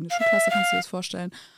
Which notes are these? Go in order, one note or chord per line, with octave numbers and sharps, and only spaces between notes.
F5
E5
F5